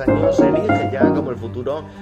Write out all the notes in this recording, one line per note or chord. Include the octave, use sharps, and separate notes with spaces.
G#2 C5
C#5
C5
D#3 F#3 A#3 C#5
D#5
G#2 F5
D#3 F#3 A#3 D#5